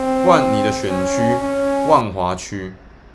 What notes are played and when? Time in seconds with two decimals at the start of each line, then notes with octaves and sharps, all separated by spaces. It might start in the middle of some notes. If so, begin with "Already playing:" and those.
Already playing: C4
0.90 C#4
1.42 C#4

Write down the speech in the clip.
万你的选区万华区